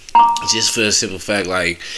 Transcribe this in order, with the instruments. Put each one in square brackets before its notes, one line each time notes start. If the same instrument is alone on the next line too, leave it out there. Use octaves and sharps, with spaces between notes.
[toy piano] A#5 D6